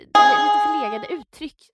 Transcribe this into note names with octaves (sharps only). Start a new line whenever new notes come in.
G#4